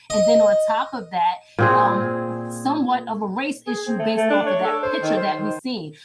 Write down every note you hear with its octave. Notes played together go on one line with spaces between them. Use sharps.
D#5
A#2 C4 G#4
G#4
C4
A3
A3
D4
C#5
A4
C5
D#3
C5
D#3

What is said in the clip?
And then on top of that, um, somewhat of a race issue based off of that picture that we've seen.